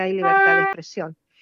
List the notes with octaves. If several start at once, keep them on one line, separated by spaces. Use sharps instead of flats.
G4